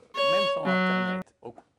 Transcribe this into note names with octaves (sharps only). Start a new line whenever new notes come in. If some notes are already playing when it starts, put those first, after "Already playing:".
C#5
F#3